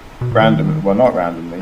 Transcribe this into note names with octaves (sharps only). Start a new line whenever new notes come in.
B2
A#2
D#3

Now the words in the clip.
random. Well, not randomly.